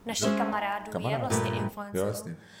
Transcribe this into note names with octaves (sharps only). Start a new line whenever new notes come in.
G#3 C#4 C5 E5
D#4
G2 A#2 F3 A3 G4 B4